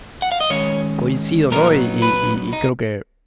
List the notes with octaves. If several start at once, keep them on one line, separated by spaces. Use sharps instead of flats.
F#5
F5
D#5
D#3 G#3 C#4 C#5
A#2 F#3 B3 D#4 A#4
B4
D#4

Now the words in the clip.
coincido, ¿no? Y- y- y creo que